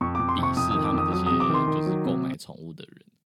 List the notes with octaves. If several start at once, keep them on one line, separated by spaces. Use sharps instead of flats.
F2 C#6
D6
F2
C6
C3 C#6
F2 D#6
D#6
D#3
D6
F2 D#6
F#3 D#6
D#6
C3
D6
D#3 C6
D#3
F#3
C3